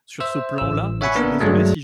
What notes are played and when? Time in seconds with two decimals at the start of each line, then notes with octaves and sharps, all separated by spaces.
0.20 C5 E5 E6
0.58 A1 E6
1.01 C#5 E5 F#5 G#5 B5 C#6
1.15 A#3 B3 D4 A#4
1.40 G2 F#3 G#3 A3 D4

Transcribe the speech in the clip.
sur ce plan-là, donc je suis désolé si